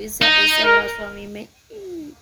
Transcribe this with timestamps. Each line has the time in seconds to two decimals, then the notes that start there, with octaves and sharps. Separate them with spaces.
0.22 D#4
0.64 A#4